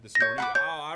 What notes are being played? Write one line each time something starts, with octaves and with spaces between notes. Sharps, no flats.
A#6
C#5 G6
F#5 B5 D6
C#5 G6